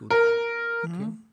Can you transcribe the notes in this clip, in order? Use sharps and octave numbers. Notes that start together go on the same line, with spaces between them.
A#4